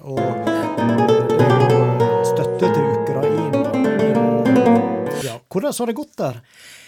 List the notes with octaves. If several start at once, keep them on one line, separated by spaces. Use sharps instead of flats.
A2 E3 G#3 F4
E4
D#4
A#2 G3 D#4
E4
G#4
A4
A4
B2 F#3 G#4
G4
G#4
A4
B2 F#3 A#4
A2 F3 G#3 A#4
A2 F3 G#3 A4
D#4
C#4
D4
C4
D3 G3 A3
A3
A#3
A2 F#3 C4
B3
A#3
B3
D3